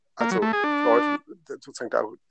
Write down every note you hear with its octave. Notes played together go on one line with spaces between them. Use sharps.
A#3
F#3
A3
G#4
D4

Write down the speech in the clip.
Also Leuten sozusagen da